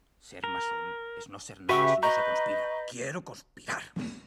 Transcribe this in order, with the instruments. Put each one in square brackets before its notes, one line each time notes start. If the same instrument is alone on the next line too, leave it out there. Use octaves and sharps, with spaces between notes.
[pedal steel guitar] A#4
[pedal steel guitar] C#3 G4 B4 [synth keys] F#4 E5 [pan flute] C#6
[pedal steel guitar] B4 [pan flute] D#5 [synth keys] A#5 C#6 G6